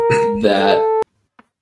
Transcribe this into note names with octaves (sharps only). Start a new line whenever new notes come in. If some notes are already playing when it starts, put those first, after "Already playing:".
Already playing: A#4
A4